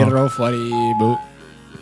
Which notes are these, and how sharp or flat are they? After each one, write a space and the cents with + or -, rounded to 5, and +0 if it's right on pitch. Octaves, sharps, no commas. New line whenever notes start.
E6 -10
G#5 +40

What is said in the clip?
Hero, fuori... boh.